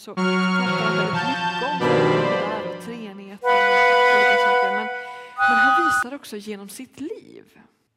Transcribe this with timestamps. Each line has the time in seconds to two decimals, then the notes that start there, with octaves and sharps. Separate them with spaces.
0.17 F#3 C#6 F6
0.67 E3 C5
1.14 F3 A5 G6
1.80 G2 B2 D#3 C5 D5 B5
3.44 B4 F5 F#5 B5
5.38 G5 D#6 F#6